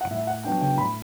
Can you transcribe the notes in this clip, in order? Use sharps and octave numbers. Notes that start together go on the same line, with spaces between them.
F#5
A2 E5
F#5
F#3 B3 D4 G5
G5
A2 B5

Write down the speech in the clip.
Ne? Ja,